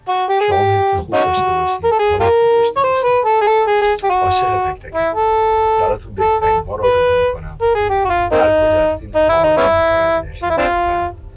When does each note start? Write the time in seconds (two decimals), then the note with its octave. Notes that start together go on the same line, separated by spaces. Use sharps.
0.08 F#4
0.29 G4
0.41 G#4
0.51 G4
1.14 C#4 D#4 F#4
1.84 A#4
1.91 A4
1.99 G#4
2.20 F4 G4 A#4
2.77 C#5
2.84 C5
3.04 B4
3.25 A4
3.41 G#4
3.47 A4
3.68 G#4
3.82 G#4
4.04 G4
4.10 F#4
4.95 E4
5.15 A4
6.20 A4
6.41 A4
6.84 B4
7.62 A#4
7.75 G#4
7.89 G4
8.05 F#4
8.10 F4
8.32 A#3 C4 D#4
9.16 D#4
9.29 E4
9.43 D#4
9.57 B3 C#4 E4
10.42 F4
10.50 E4
10.58 C4 D4 F4